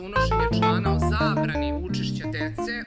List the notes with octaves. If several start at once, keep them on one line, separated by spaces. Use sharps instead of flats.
A1 C5
A4
A#4
A2 F3 A3
A4
D#2 G4
F4
D3 A3 D#4
D#4
D2 D4
C3 G3 A#3 D4
A2 D#4
D#4
A3 D4 F4